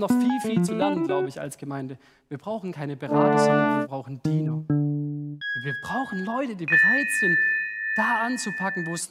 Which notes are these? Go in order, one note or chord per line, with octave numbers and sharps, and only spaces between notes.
B3
G#5
A3
F3
A3
D4
E4
F#4
D3 A3 D4
D#3
D3
G#6
A6 A#6 D#7